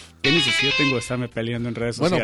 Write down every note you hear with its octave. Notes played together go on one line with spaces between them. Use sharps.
F#4
G#4
E4
G#4
C5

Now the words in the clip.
¿qué necesidad tengo de estarme peleando en redes Bueno, sociales?